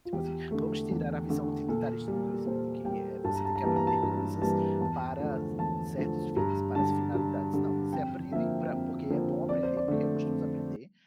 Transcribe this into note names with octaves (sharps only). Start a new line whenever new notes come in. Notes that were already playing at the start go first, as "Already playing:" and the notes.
F4
E2 G4
D3 A3
E2
D3 A3
A#2 A4
G3 A#3
A#2 C5
G3 A#3 G5
G2 A5
A#5
A5
A#5
E3 G3 A#3 A5
A#5
A5
G2 A#5
E3 G3 A#3 A5
E2 A5
D3 F3 A3
E2 A5
D3 F3 A3
G2 A#5
D3 G3 A5
G2
D3 G3
F2 G5
D3 F3 A#3 E5
F2
D3 F3 A#3
F2 D5
C5
D5
D3 A3
F2